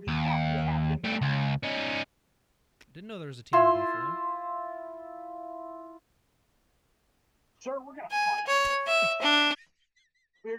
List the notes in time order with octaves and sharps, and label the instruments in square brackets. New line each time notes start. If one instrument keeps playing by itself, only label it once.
[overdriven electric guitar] D#2
G3 A3
C#2
C#4 D#4
[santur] E4 F4 C6 E6
[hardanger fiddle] G#5
C#5
E5
D4